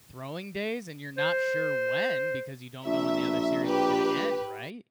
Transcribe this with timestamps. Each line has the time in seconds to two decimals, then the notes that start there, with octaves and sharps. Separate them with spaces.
1.18 C5
2.86 A#1 E5
3.66 G4 B4